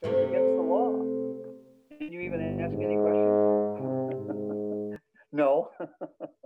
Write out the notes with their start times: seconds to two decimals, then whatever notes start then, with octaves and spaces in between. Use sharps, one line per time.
0.04 C3 A3 A#3
2.22 G1
2.71 G#2
3.79 C3
4.18 G#2